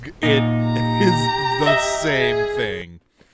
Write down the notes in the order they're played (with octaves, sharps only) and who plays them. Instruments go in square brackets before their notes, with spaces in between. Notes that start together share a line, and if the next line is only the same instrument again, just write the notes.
[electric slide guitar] A#2 D#4
[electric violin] G4 A#5
[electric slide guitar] D#5 E5
[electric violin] G#4